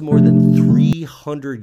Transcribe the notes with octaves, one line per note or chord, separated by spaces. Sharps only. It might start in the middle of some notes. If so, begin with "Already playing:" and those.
C3 F3 A3 D4 G4
D3 G3 A#3